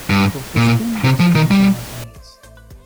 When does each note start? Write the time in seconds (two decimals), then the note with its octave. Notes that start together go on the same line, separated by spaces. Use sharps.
0.10 G2
0.57 A#2
1.04 C3
1.20 F3
1.35 D#3
1.51 G3